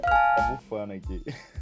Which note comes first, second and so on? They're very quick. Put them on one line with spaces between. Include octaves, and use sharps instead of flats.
F5 F6 G#5 A5